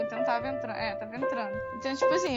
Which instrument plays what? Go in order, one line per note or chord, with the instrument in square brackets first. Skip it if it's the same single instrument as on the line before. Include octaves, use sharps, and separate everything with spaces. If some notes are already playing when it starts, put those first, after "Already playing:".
Already playing: [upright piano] D5
E5
C5
C5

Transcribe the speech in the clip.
então tava entrando. É, tava entrando. Então, tipo assim,